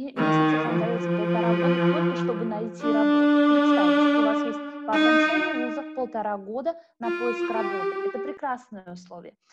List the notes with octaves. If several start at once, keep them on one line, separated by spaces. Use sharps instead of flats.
D#3
F3
D4
D#4
F4
G4